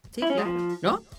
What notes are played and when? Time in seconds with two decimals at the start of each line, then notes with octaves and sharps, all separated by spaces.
0.22 E4
0.30 C#4
0.38 G#3
0.45 F3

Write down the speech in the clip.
Sí, claro. ¿no?